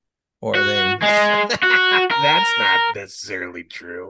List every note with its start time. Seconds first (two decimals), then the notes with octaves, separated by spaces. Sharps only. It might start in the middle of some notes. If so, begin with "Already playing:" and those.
0.55 F#4
1.03 G#3
1.63 F#4
2.11 A#4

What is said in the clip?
or they. That's not necessarily true.